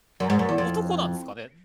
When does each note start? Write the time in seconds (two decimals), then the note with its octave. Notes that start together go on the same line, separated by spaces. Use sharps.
0.20 F#2
0.30 G#2
0.39 F#2
0.49 E2
0.58 F2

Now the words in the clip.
男なんですかね？